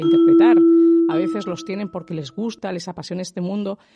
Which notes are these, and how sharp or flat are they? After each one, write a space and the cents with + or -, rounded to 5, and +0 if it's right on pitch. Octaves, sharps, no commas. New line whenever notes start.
E4 +20
E4 -20